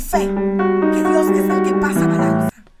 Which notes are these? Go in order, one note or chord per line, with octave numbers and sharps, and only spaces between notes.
G3
G3
F#4
D#4
F#4
G3
F#4
G3
E3
A2